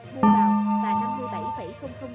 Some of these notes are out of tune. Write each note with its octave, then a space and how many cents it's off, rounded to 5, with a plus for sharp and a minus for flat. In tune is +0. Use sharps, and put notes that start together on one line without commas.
G#3 +0 A5 +25 D6 +20